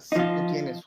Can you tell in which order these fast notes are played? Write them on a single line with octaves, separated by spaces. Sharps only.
D#4 F3 F4